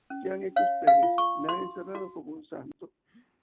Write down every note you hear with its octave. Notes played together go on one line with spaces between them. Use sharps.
C#4
C#5 F5
F5
F4
C#6
F#4 C6
F#4